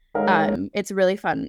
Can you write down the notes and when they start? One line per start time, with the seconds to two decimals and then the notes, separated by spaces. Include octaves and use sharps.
0.14 G#3 D#4 A#4 C#5 F5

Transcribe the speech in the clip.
Um, it's really fun.